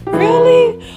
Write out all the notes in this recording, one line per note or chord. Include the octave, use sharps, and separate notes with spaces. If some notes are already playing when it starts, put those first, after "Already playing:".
G4
E3 G#4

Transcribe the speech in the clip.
Really?